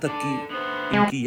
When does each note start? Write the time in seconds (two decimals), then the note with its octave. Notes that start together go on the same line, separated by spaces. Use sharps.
0.07 D4 A4 D5
0.51 D3 B3 C5
0.93 F#3 G#3 D#5